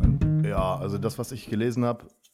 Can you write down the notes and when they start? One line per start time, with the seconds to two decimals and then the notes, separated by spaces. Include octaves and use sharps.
0.03 C#3
0.21 D#3
0.57 C#3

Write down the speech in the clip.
Also. Ja, also das, was ich gelesen habe